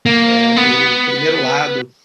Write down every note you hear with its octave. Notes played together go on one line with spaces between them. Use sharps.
A#3
B3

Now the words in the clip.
né, do primeiro lado.